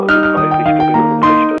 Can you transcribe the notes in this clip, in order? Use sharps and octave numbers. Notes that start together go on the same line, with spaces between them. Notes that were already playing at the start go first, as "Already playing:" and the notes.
Already playing: G3
D#4 F6
F6
D#3 D#6
G5
D#3 F5
G5
A#3 A#5
D#4 C6